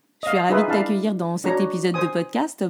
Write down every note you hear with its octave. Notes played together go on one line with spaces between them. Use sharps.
D#5 F5
D#4 F4 G#4 B4 E5
D4 E4 F5 A5 B5
D4 F#4 C#5 A#5
C5 G#5 D#6